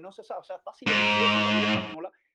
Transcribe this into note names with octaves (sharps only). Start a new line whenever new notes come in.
G#2